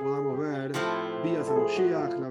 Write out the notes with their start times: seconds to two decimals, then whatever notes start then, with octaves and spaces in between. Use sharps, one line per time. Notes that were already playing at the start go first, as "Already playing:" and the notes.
Already playing: G#3 G#4
0.33 G4
0.74 A2 F3 A3 C4 E4
1.47 A4
1.56 G#4
1.77 F#4
1.96 F4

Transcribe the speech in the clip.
podamos ver vías a Moshiach, la